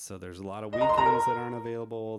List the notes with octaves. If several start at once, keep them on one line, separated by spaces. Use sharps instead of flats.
D#5
A#5
C6
A#5
A#4